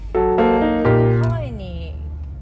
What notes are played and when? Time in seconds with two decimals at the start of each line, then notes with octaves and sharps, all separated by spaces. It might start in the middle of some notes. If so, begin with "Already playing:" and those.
0.15 F#3 A4
0.38 A#3 A4 C5
0.61 D#4
0.85 A#2 G4 A#4